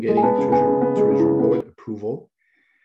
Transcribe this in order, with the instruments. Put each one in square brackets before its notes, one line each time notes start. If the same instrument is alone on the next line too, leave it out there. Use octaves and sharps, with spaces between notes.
[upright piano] G#3
[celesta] G#5
[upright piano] B3 [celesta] A5
[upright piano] C#3
[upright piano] B3 [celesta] G#5
[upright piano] C#3
B3
[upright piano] G#3 [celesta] G#4
[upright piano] C#3
[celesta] E4
[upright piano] C#3
B3